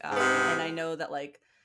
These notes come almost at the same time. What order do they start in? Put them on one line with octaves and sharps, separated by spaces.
G#2 B3 C3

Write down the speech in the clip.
Um, and I know that like